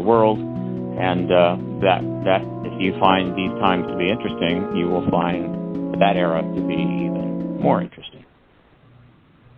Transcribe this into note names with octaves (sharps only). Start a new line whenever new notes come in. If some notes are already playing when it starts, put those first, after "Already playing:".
Already playing: B3
B2
E4
F#3
B3
B2
E4
F#3
B3
B2
E4
D4
F4
A#3
G#4
D4
F4
A#3
G#4
D4
F4
A#3
G#4
G#3
C#4
F3
E4
G#3
C#4
F3
E4
G#3
C#4
F3
E4
A#3
D#4
F3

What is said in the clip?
world, and uh, that that if you find these times to be interesting, you will find that era to be even more interesting.